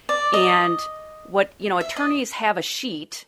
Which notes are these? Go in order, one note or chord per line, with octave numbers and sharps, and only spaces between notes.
D5
D#5
E5
D#5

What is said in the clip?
and what you know attorneys have a sheet.